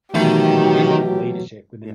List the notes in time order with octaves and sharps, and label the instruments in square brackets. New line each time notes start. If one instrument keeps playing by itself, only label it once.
[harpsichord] B2 E3 A3 [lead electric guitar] D#3 [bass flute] F#3 [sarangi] G4